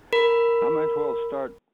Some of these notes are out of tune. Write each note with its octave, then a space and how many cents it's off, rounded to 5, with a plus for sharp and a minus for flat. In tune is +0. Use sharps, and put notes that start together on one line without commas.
A#4 +0 B5 +0